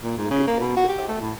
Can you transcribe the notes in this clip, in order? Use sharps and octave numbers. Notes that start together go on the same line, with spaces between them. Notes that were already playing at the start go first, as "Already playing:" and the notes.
A#2
G#2
C#3
A#3
B2
F#4
G4
A3
A2